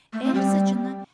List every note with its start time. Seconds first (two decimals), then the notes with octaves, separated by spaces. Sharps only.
0.13 A3
0.24 C4
0.35 G3